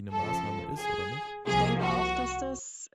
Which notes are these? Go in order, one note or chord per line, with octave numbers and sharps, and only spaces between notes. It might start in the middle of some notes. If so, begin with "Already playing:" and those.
F2 C#3 F3 A4
G#4
C2 C3 F3 A#3 G#4
F#4